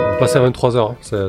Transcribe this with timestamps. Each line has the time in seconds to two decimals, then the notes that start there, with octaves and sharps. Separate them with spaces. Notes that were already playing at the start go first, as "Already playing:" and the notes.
Already playing: F2 D#3 B4 D#5